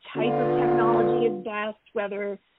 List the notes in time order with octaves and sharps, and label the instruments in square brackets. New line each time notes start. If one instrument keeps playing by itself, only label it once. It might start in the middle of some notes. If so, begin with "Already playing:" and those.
[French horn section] D3 B3 F4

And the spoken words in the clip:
type of technology is best, whether